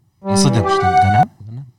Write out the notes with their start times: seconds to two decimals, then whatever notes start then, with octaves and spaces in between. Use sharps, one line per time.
0.24 G3
0.47 E3
0.65 G4
0.79 F#5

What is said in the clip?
انصدم قال نعم قال نعم.